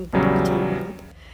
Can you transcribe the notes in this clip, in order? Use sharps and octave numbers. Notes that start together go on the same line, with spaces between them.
A#1 E2 C#3 F#3 G3